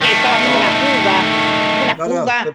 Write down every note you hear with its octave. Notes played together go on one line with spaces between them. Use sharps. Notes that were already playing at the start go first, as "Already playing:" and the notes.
D#3 A3